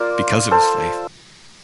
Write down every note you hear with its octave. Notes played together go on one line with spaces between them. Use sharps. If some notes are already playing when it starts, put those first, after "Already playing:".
Already playing: A#3 F4 A#4 C5 D5
A4 C5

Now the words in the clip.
because of his faith.